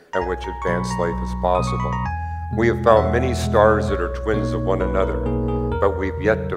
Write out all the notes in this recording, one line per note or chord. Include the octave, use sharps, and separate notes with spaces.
A#5
B1 G#5
A#5
C#6
B2 F#3 B5
A#5
B1
B2 F#3 D#6
C#6
B5
A#5
E2 G#5
B2 G#3
F#5
E2 E5
B2 G#3
B1 C#5
B2 A#3 D#4 C#5
B1 B4
A#4
B2 A#3 D#4 G#4
G#4
E2 A#4
C#3 F#3